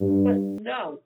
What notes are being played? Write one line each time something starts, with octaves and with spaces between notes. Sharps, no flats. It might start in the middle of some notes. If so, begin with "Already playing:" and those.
Already playing: G2